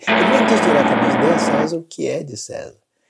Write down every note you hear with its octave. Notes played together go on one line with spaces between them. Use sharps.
F#2 A2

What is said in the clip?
Ele nem diz diretamente: dê a César o que é de César.